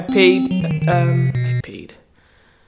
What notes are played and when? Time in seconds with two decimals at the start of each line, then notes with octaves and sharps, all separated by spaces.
0.09 C4
0.51 F#3
0.61 E3
0.71 D#3
0.82 D#3
0.92 C3
1.35 B2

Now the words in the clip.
paid um I paid.